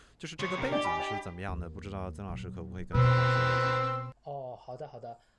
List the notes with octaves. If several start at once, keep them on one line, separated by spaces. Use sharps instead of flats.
F3 C#5
C3 A#4
D4 G4 D5 D#5
D#5 G#5 B5
D#5
D#2
A#2 F#3
B2 C4 B4 E6